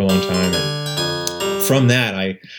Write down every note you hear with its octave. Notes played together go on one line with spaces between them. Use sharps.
G3 F5
C6
A#5
D3 G#5
G5
F2 G#5
G3 A#5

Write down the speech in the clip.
a long time and from that i